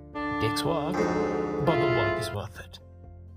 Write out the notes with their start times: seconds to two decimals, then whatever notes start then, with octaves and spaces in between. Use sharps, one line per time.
0.15 D3 D4
0.94 F2 G#2 F#3
1.67 E4 F4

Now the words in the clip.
It takes work, but the work is worth it.